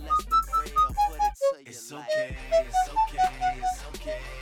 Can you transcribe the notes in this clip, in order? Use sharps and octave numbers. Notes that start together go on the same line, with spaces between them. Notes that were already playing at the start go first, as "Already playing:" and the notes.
D#6
E6
E6
D#6
G#5
G#5
C#5
D#5
E5
F#5
A5
F#5
F#5
F#5
D#5